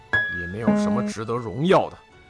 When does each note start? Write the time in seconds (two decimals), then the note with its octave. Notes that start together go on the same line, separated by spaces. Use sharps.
0.13 G#6
0.67 G#3